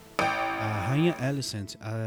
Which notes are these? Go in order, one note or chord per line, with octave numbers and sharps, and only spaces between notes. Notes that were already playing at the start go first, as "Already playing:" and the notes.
A1 G5